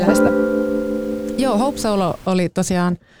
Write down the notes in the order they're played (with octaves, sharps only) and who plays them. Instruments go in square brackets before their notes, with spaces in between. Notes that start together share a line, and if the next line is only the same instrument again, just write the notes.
[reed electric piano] A3 D4 G4 B4 C5 F6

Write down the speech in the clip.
mielestä. Joo, Hope Solo oli tosiaan